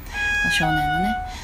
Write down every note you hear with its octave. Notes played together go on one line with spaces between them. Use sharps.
G#5
F#5